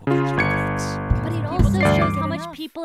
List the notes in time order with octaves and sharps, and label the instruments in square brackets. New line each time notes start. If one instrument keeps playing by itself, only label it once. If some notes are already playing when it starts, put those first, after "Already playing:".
[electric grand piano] C#3 F4
G1 G#6 C#7
[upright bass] A2
G2 E3
[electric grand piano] D2 D5 C7
D6